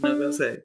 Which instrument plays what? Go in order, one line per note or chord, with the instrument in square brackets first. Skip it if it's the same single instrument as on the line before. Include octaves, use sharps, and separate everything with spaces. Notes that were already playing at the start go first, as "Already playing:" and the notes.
[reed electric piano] D4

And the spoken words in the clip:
Não consegue.